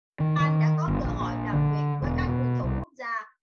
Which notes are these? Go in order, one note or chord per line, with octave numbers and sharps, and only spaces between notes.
D#3
D#3
G1
A#1
D3
E1
B2
C2